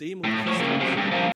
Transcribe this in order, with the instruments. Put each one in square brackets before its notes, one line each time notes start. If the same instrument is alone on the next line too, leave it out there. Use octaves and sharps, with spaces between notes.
[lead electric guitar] A2
F3 C#5
C#3 A#3
F#2 C3
G2
F3 A#3